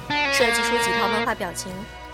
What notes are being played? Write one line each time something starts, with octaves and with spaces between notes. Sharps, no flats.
D4
C#4
A#3